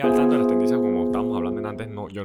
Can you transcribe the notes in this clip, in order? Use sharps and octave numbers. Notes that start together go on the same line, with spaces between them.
B3 F4 G#4 C5 E5